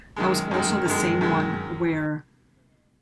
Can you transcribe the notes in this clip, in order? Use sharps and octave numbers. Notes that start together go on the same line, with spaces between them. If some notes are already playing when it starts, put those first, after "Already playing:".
F#2 D#3 G#3
F#2 D#3 G#3
F#2 D#3 G#3
F#2 D#3 G#3